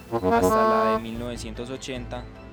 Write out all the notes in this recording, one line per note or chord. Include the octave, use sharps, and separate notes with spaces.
A#2
F#2
A#3
F#2
A3